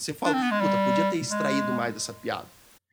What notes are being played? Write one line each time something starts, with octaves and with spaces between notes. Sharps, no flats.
D4
C4
B3
G#3
G3
G#3